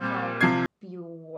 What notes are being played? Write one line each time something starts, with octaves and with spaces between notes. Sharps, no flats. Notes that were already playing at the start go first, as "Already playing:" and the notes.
Already playing: A#2 G3 C4 G6
C3 F3 G#6 C7